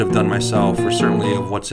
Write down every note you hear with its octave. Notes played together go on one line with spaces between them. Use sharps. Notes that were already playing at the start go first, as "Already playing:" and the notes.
Already playing: F#4
F3 A#3
A#2
F3 A#3
A#2 F4
F3 A#3 G#4
A#2 B4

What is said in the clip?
have done myself, or certainly of what's